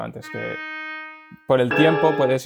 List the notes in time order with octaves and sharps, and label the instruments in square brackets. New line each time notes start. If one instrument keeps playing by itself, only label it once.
[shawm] D#4
[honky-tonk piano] D3 G#6 E7 [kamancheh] G#4 [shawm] D5